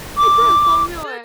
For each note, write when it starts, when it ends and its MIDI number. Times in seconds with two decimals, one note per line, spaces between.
0.17 0.82 86